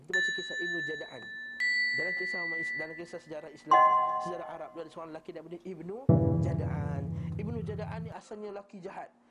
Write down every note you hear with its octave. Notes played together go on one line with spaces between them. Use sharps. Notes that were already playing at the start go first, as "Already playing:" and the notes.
A6
B6
D#5 F#5 G5 C6
E2 G2 A#2 C#3 E3